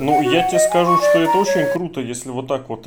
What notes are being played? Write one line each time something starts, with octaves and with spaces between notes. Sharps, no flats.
F#5
F#4
F#5
D#5
G#5
C#6
D5
A#5
C#5